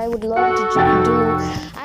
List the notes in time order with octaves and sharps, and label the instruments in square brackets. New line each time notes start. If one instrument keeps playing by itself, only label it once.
[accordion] F#4 A4 [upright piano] F#5
[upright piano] F1 G5 A6